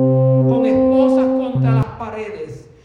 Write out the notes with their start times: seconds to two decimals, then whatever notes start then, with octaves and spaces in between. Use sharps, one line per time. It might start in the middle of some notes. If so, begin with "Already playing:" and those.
Already playing: C3 C4
0.45 C4
1.55 C3